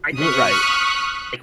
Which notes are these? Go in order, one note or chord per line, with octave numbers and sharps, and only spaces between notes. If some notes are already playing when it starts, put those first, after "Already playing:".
C#6 D#6 F6 F#6 B6